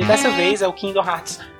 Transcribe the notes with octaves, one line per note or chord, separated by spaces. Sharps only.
G#2
C#4
C#4